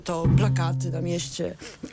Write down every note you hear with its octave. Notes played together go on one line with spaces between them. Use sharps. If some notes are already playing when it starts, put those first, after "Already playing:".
C3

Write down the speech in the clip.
to plakaty na mieście,